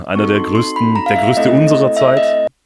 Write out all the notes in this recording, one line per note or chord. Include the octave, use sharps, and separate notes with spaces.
C4 D#4 F#4 A4 C#6
C6
C6
B5
A#5
F5
E5
A3 C4 E4 A4 D#5
D#5
E5
D#5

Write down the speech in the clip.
Einer der größten, der größte unserer Zeit,